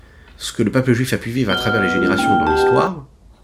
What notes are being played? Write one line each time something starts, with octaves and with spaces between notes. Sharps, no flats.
B2 F6 G7
C#2
D#2 G5
B2 G4 A5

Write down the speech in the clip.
ce que le peuple juif a pu vivre à travers les générations dans l'histoire,